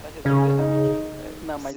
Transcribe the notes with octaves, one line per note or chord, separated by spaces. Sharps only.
C#3 C#4
D#4